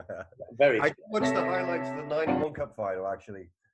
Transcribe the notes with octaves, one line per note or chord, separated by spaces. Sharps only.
C3 A4 C#5 E5 A#6
G2 C3 F#3 F4 D5 F#5